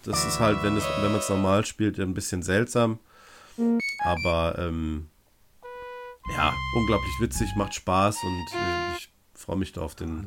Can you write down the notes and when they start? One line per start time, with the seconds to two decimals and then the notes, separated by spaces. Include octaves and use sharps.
0.13 D2 E3 F#4 B4 D5 E5
0.78 C#5 D#5
3.58 A#3
3.80 C#7
3.99 G#5
4.17 D7
5.65 B4
6.26 C2 G3 C6
7.35 G1 F#3 G#5
8.16 A#5
8.52 F4